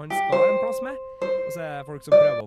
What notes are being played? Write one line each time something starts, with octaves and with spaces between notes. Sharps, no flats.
G4
C5
C5
D5